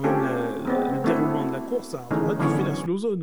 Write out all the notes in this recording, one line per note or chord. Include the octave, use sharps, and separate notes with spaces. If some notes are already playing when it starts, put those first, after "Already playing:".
A3 C4 C#4 F4 G4 A4
G#3 B3 C4
A3 C4 D4 E4 F#4
D3 E3 G#3 A3 C#4 D#4
D3 E3 F#3 B3 C#4 C#5